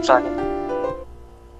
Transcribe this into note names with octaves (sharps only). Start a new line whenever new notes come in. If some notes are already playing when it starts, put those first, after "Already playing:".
Already playing: E4 F4
D4
F4
G4
B4
C5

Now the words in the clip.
ثانية.